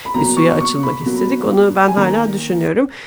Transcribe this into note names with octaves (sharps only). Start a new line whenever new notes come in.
B5
B2 F#3 A#3 A#5
C#6
C#6
B5
B2 F#3 A#3
G#5
D#3 A#3 A#5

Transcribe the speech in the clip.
bir suya açılmak istedik. Onu ben hala düşünüyorum.